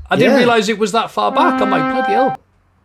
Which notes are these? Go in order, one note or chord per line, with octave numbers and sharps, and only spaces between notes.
C4
G5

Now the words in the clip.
I didn't Yeah. realize it was that far back. I'm like, bloody hell.